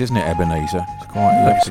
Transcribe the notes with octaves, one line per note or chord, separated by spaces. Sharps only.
A#5
G#5
F5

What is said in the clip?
isn't it, Ebenezer? It's quite. you No, have it's